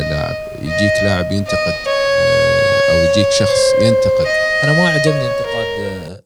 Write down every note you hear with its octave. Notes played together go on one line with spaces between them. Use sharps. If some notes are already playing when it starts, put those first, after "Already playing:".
Already playing: D#5
D#5
D#5
C#5
C5
D#5
C#5
A#4